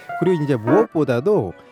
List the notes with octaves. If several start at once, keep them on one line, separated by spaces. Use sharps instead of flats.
F5
A#5
D#4 E4 A#4 C#5 F#5